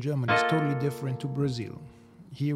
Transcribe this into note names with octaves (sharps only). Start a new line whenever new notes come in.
A#3 F4 A4 D#5